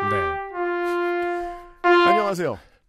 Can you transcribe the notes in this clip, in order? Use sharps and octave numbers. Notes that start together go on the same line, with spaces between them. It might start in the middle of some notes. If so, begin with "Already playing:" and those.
Already playing: G4
F4
F4